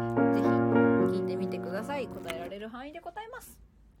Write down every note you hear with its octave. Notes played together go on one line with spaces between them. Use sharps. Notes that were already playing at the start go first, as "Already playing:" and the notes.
Already playing: A#2
A#3 C#4 A#4
A#2
A#3 C#4 A#4
F#3